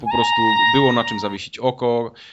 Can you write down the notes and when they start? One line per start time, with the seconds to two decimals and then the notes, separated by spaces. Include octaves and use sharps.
0.06 G#5
0.11 A#5